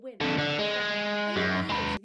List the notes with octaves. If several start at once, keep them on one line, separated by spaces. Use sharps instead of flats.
F2 D3
D3
G#3
F#2
G#3 B4